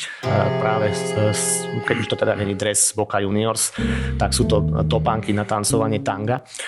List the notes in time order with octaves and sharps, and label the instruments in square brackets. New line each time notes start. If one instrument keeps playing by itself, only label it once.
[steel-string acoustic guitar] A2 C3 F3 [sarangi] G#4
[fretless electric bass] C2 A3 A#3
D#2 A3
G3
C#3